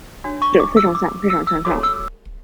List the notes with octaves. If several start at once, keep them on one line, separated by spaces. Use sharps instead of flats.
D4 F#4 C#5
C#6
D6
E6
D6
E6
E6
F#4 A4 C#5 D6
E6